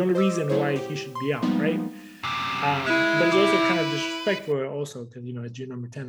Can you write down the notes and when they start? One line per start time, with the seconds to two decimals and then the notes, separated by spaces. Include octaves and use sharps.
0.15 C5 D#5 D6 E6
0.49 F#3 A3 E4 G#4 C5 C#5
0.76 G4
1.15 C6
1.42 F3 G3 G#3 A#3 B3 D#4
2.23 F#2 C3
2.86 G#3 E4
3.32 C3 C4
3.73 B4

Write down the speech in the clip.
only reason why he should be out right? Um, but it's also kind of disrespectful also because you know it's your number 10